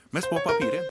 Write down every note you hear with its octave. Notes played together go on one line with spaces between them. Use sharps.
C5
C#5
A#4
C5